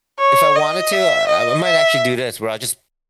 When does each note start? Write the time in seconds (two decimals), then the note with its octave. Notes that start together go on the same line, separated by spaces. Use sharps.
0.19 C#5
0.56 D#5
0.92 E5
1.28 D#5
1.64 E5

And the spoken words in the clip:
if I wanted to, I, I might actually do this where I'll just